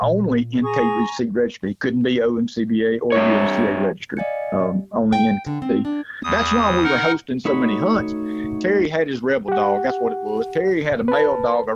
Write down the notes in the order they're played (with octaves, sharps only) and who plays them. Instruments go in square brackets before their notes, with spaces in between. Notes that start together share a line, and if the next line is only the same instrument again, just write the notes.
[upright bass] A#2 A#3
[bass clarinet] G#4 [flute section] G#5 A#5 C#6
[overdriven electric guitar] G2 C#5
[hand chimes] D5 D#5 F5 G#5 A6 C#7
[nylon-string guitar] G5
D3
C4
D4
[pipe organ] E2 D#6
D#4 A#4 F#5
[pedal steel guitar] A3 D#4 F#4 C#5 B5
[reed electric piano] G4 F#5
B4 A5